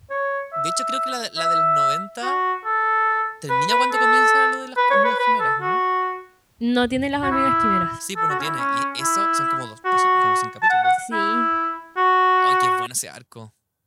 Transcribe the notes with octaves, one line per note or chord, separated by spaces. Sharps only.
C#5
E5
E5
F#4
A4
B4
B4
A4
B4
C#5
B4
B4
A4
F#4
F#4
E4
A4
F#4
C#4
E4
C#4
E4
F#4
A5
F#5
F#5
E4
F#4